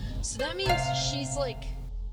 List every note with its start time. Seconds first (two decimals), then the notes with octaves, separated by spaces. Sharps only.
0.39 C5
0.66 C3 F5